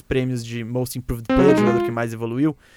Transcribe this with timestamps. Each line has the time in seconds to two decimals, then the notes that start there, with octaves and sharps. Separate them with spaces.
1.29 C4
1.39 F#3
1.48 D#4
1.58 G#3
1.67 F4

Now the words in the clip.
prêmios de Most Improved Player, jogador que mais evoluiu,